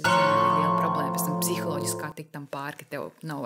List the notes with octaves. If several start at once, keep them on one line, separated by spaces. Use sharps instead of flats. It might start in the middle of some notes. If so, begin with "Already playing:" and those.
A2 F3 C#5 A#5 C6 C#6 F#6